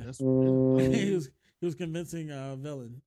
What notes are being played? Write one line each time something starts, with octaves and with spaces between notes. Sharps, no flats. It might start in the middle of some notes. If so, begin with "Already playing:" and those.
C3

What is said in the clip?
that's yeah. I mean, he was he was convincing uh villain.